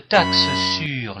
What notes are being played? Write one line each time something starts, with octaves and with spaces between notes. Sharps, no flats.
F#2 B5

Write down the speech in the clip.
taxe sur